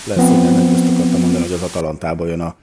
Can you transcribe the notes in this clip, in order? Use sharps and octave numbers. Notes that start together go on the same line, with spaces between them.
F3 B3 C4